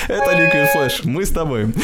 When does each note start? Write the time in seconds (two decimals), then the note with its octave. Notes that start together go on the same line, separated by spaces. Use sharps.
0.19 C#5 G#5